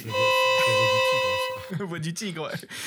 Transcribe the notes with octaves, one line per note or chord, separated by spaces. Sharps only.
C5 B5